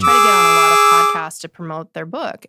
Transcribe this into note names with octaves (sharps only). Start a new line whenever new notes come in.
G#4 D6 E6